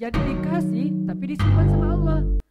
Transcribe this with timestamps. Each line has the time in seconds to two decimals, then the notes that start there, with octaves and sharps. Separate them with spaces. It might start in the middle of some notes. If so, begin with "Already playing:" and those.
0.14 D#3 F#3
1.39 G1 D3